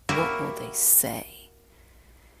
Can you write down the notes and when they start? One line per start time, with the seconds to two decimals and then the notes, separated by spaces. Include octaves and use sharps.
0.09 A#3 E4 F#4 G4 A#4